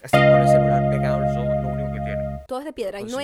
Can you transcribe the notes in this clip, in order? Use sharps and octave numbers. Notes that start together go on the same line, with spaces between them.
C#2 D#5 F5